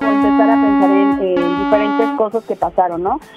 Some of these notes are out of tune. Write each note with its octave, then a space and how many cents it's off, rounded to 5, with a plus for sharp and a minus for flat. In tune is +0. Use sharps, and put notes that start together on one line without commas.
C#4 +10
C#4 +40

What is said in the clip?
o empezar a pensar en, en diferentes cosas que pasaron, ¿no?